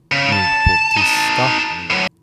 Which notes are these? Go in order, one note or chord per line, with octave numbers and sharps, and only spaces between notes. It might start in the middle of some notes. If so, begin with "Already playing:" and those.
C#3
A5
D#4 A5
A2 F#3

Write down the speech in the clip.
nu på tisdag Mm.